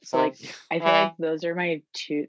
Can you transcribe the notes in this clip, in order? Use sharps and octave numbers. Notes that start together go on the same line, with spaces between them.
C3
E3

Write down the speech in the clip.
So like I feel like those are my two